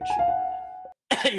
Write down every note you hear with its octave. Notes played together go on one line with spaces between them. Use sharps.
F#5
G#5
F5
F#5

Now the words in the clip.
issue. he